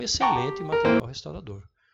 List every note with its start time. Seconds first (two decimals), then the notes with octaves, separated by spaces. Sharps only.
0.20 F#5 G5 A5 A#5 C#6
0.35 G4
0.72 A#4
0.85 E3 A#3 C4 C5